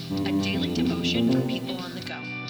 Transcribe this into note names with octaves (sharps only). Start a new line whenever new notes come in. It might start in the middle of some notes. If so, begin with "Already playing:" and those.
G2
G2
F2
E2
F2
A#2
C3